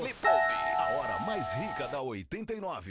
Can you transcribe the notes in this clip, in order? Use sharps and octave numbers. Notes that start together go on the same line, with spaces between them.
E5 F#5 G#5 A5 E6 A#6